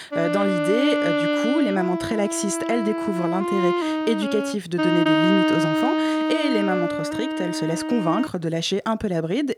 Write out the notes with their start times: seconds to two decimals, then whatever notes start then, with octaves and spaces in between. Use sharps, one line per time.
0.12 D4
1.76 E4
3.41 F4
3.82 D#4
4.23 C#4
4.78 D#4
5.05 D#4
6.70 D4
7.11 D#4